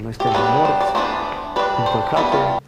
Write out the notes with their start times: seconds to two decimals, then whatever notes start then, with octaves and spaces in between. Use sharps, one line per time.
0.20 G4
0.27 A4
0.35 G3 B3 D4 B4
0.65 C5
0.80 D5
0.95 E3 B3 D4 C5
1.56 G3 D4 B4
1.86 C5
2.16 G3 B3 D4 E4
2.32 F4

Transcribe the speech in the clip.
Noi suntem morți în păcate,